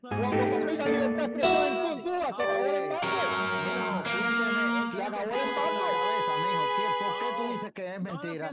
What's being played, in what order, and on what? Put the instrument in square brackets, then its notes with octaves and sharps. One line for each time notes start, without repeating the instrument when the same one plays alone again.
[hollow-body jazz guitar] G#2 G#4
A3 D#4 G4
A#3 A4 D5
[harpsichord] E4 F#4
[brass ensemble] C#2 D5
[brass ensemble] G4 [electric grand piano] D5
[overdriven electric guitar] F#3 A#4
A#3
[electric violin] G#4 B4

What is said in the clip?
cuando mentira, permitan libertad de expresión en Cuba, en se No, acabó el embargo. Mijo, ¿quién te, me, la acabó el en la embargo. cabeza, mijo? ¿Qué, ¿Por qué No. tú dices que es No, mentira?